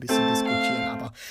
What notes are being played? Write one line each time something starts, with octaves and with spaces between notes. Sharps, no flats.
A3 C4 A5
F5